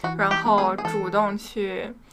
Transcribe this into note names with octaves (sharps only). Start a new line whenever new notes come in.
E3 F#4
G4
G#3 B3
G#4
G#4
E3 A4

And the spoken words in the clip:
然后主动去，